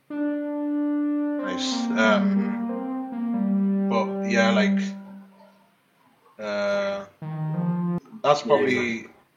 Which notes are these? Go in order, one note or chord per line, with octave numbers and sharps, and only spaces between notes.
D4
C4
A#3
G3
A#3
C4
A#3
G3
D#3
F3